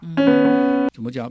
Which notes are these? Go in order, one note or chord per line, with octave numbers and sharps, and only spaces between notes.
C#4
B3
B3